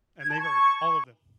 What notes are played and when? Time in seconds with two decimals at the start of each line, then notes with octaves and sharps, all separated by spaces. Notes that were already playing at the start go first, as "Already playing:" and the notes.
0.20 G#6
0.30 A5
0.39 C#6